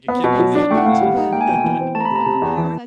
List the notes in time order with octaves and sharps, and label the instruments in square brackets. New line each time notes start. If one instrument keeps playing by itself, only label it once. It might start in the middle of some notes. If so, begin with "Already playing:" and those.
[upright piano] B3
B2
F#3
D4
[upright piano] A3 [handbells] G5
[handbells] F#5
[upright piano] A2 [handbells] F5
[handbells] F#5
[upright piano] G3
D#4
[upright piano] A#3 [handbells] G5
[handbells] G#5
[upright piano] B2 [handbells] G5
[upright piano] E3
C4
[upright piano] A3 [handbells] A5
[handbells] A#5
B5
[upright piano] C3 [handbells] A#5
[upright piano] C3 [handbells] A5
[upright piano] E2
E3